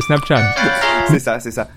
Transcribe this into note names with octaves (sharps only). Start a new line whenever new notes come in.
D6
D5 F#5 C#7
C#5 F5 G5 B5 F#6 A6
F4 G#4 C#5 E5 F5 A#5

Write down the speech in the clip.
Snapchat. c'est ça, c'est ça.